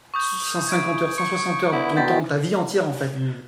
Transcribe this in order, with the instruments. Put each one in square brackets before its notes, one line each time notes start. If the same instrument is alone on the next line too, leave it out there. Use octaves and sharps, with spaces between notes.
[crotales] C#6 D#6 G6
[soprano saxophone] E4 [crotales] G#6 D7
[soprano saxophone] C#6
[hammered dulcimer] D3 B3 [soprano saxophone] E4
[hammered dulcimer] B2 D3 D#3 [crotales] G6 A6 B6